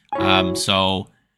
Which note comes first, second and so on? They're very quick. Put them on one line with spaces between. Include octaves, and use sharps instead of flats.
G#5 C#5 E4 F#4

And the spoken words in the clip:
Um, so